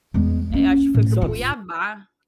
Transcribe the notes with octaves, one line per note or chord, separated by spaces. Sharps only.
E2 G#3
A#3 C#4
A2
F4